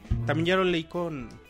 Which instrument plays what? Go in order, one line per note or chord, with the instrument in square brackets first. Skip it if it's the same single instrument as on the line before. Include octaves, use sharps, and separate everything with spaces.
[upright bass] A#2